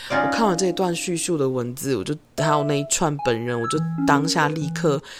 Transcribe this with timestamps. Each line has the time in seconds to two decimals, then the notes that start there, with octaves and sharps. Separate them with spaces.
0.10 C#4 D#4 F4 D5
2.38 E5
3.19 G#5
3.48 G#6
3.64 E6
3.76 E3
3.98 C#4
4.15 A#4
4.42 B4
4.62 E3